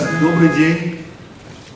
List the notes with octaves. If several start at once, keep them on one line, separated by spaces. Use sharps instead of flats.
E3 G#4